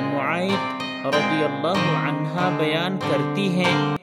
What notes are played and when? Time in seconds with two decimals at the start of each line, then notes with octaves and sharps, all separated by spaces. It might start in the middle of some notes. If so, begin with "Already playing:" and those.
Already playing: A#2 G#3 C4 D#5
0.49 C3 G3 C4 D5
0.80 D#5
1.12 A#2 G#3 C4 G5
1.74 D#3 G3 C4 D#5
2.38 D3 G#3 C4
3.01 D3 G3 C4
3.64 D3 G3 A#3 C5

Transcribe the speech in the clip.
معیط رضی اللہ عنہا بیان کرتی ہیں